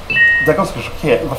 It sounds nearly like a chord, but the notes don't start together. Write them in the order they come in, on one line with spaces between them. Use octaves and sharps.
E7 F#7 A#6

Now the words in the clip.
Det er ganske sjokkerende.